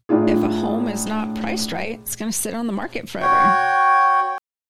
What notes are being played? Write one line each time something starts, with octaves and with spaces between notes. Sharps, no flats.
A2 D4 D#4 F4 G#4
F#4 C#5 G5